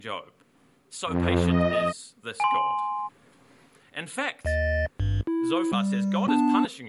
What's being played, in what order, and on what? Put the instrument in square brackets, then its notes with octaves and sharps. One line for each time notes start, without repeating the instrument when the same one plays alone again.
[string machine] F2
D#5
[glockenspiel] G#5 C6
[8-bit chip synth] D#2 D#5 A6
G#1 G2
E4
G3
B3 D4 A5